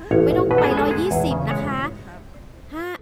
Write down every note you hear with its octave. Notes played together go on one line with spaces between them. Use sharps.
A1 C#5
A1
B2 B4
A4
G#4
G#3
A4
G#3 G#4
E2
C#3
G#3 C#5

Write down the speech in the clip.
ไม่ต้องไป 120 นะคะครับ ห้า